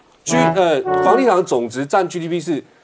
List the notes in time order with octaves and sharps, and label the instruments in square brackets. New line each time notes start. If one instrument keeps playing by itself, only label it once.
[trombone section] E2 C#3 E3
F#2 D3 F#3 F#4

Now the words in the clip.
，G 呃房地产的总值占 GDP 是